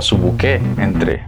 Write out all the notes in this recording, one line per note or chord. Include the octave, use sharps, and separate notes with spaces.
A#2
F#2
B2 G3
C#3 A3
E1 E3 B3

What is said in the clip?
su buque entre